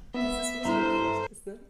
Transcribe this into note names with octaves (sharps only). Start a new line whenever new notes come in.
B3 E5
G2 E4 A4 C5 A#5